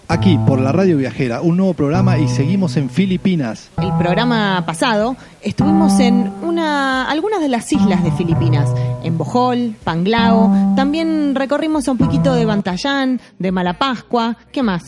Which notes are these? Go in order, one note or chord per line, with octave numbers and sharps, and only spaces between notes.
A2
B2
E3
G3
G3
D3
D3
B2
G3
E3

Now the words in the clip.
Aquí, por la Radio Viajera, un nuevo programa y seguimos en Filipinas. El programa pasado estuvimos en una, algunas de las islas de Filipinas, en Bohol, Panglao, también recorrimos un poquito de Bantayán, de Malapascua, ¿qué más?